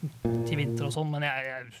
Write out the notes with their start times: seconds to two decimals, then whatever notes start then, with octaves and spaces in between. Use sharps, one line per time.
0.25 A#2